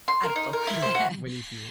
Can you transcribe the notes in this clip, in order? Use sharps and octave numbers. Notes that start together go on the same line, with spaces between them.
C6
A#4
D#4
A#4
E4
C5
F#4